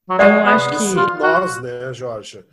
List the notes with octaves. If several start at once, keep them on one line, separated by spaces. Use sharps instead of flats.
F#3
G#3 D5 F#5
B3
F4
F#4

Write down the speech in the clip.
Então eu acho isso que isso nós, né, Jorge?